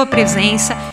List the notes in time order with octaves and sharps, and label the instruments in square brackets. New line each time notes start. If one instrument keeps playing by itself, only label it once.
[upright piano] D2 D5